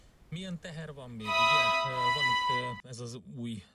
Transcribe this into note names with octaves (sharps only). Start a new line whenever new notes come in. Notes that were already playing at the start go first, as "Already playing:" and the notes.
E5 B5 D#6
B5